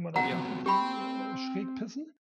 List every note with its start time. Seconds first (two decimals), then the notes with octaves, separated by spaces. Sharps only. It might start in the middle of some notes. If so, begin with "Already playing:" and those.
0.16 F#3 B3 C4 F#5 A#5
0.66 C4 G4 G5 B5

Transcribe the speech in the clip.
man auch Ja. nicht irgendwie äh, schräg pissen.